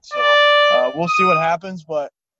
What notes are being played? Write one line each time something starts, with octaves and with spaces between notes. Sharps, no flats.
D5
D#6